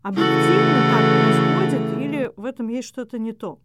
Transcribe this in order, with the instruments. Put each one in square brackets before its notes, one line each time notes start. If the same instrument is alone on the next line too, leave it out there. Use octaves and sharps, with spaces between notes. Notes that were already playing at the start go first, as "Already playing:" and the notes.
[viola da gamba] C#3 E3 A3 [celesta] E4 F#7 [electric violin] F#4 A4